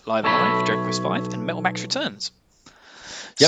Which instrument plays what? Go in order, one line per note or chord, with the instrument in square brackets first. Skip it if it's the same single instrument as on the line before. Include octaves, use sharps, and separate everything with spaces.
[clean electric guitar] B1 A4 C#5 E5 A5 B5